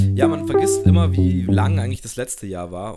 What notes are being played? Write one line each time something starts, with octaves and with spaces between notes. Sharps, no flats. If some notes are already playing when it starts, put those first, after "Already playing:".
Already playing: G2
E4
G4
F#2
F#2
G2